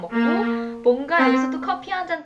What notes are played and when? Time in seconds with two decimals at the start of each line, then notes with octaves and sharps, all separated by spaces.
0.13 A#3
1.18 C4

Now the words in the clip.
먹고 뭔가 여기서 또 커피 한잔